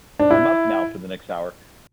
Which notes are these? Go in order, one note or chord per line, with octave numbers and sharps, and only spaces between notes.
D4
E4